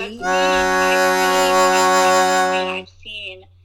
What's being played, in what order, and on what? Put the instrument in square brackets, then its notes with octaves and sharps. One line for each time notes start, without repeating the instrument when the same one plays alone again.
[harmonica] F#3 C#4 F#5